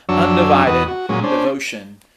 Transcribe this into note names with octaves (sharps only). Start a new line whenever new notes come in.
F#2 F#3 D4 C#5 E6
E2 B4 D#5 F#5
F#4
A#2 F#3 G#3 C#4
C#4 D4 C5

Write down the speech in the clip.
undivided devotion